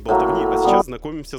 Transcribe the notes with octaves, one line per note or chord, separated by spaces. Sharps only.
A2 F#3 A#3
G3 B3